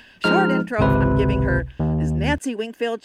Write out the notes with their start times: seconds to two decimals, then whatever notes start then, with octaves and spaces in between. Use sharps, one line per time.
0.24 F3 G#3 D#4 F6
0.79 G#1 C#2 C3 B4
1.80 D#2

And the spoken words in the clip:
short intro I'm giving her is Nancy Wingfield.